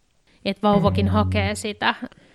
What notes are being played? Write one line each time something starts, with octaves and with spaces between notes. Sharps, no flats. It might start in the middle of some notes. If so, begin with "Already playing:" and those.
E3 F#3
F#2